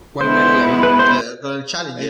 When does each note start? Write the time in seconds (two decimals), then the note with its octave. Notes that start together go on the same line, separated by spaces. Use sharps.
0.21 B2 G#3 B3 E4 C5
0.83 B4
0.99 C5